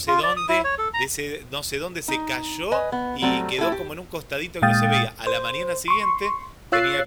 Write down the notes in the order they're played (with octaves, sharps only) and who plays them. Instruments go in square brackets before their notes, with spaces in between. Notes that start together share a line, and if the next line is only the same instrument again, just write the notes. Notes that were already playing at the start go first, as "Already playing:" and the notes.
[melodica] F4
D5
D#6
E4
C#5
A4
A#5
[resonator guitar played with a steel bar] D#4
B4 D#5 G#5
B3
F#3 G3 A3 C4
A3 E4 G4 A4
G4
[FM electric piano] A#2 G#3 F5 G5 D#6 A6
C5
C6 C#6
F4 C#5 E6 F#6 A6 C7